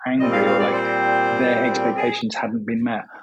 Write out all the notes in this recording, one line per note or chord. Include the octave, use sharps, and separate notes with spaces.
A#2 G3 C4 D#5
F5
F5
D5
C5
G#4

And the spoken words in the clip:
angry or like their expectations hadn't been met,